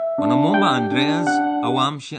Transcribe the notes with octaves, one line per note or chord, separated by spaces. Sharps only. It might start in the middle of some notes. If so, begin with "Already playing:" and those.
Already playing: E5
D4
G4 G5
D4
D4 F#5
G4